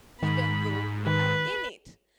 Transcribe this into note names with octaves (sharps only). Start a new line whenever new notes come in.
G#2 D#3 B5
D#3 B4